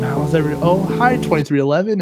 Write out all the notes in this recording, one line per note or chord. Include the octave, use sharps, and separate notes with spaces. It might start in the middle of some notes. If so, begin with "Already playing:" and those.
Already playing: E3 A3
D2
C#3
E3
A3
D2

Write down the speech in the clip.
How's every? Oh, hi, 23XI.